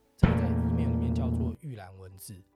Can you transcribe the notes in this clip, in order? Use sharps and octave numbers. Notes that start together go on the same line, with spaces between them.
E2 A#2 A3 A#3